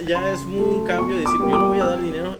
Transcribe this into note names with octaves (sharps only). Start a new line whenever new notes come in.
C#3 C6
F#3 A3
B2 C#6
D6
G3 A#3
D6
C3 E6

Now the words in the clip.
ya es un cambio de decir, yo no voy a dar dinero